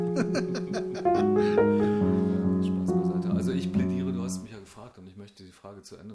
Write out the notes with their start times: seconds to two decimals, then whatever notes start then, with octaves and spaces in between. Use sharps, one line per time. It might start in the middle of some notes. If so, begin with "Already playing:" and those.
Already playing: F3 G#4
0.27 F#3
0.71 F#3
1.05 F4
1.14 G#2 F#4
1.36 G#4
1.58 G#2 A#4
1.80 G#4
2.01 F#2
2.44 F#2
2.88 F3 F#4
3.31 F#2
3.75 F#2